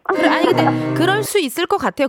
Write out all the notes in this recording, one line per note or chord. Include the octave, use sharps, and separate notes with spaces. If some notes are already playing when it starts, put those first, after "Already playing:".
D#4 C5
B2 D#3
C3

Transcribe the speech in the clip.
그래, 아니, 근데, 그럴 수 있을 것 같아요.